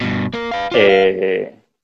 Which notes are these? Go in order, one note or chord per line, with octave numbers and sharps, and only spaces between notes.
G2 B2
A#3 A#4
B4 F5
F4 D5
F5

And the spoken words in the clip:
Eh,